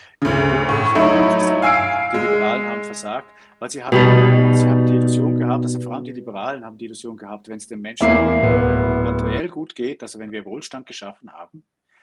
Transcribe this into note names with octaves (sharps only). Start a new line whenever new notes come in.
D2 C#3
A2
F#3 A3 D#4 E4
F5 G#5 E6 C7 D7
G#3
B2 G3 D#4
E2 A#3 E4 D6 C7
D1 B3